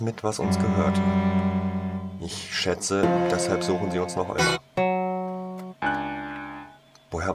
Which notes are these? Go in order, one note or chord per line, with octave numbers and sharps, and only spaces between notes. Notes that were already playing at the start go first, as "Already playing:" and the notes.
F#2 G3
F2 F3
E3 F#4 B4
F#3
C#2 D4 G#5 F#6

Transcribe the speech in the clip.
mit, was uns gehörte. Ich schätze, deshalb suchen sie uns noch immer. Woher